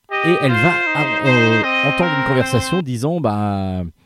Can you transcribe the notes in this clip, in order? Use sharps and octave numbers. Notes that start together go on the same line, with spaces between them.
G4 D#5
F4 C5
D#4
C5
C4 D#5
A#4
C5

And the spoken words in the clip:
et elle va ah, euh, entendre une conversation disant bah,